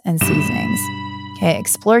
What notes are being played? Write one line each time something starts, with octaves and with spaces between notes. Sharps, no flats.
G2 B2 F#3 G3 B5 E7